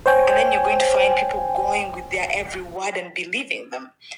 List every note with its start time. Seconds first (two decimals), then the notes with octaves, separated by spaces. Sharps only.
0.06 C5 C#5 G5 G#5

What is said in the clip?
And then you're going to find people going with their every word and believing them.